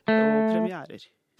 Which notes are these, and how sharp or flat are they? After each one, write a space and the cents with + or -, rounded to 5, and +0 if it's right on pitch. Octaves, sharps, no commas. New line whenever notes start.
A3 +0